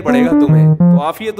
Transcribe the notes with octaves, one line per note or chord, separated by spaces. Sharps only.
B3
D4
D#3
F3